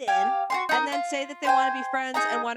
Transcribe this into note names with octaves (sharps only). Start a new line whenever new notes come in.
G4 F5 G#5
F#4 G#4 C6
D#4 A#4 D#5
F4
C5 G5 G#5
D#4 G#4 D#5 A#5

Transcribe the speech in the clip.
in, and then say that they want to be friends and want